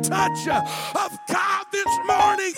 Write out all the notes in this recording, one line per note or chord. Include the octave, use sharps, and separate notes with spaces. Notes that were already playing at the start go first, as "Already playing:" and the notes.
Already playing: D#3 A#3
A#5
G#5
A#5
F#5
G#5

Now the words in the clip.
touch uh, of God this morning.